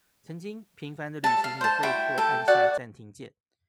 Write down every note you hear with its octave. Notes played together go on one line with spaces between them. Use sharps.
A4 A5
F5
C5 A5
E4 F#4 G5
A4 G5
F#4 D5 F#5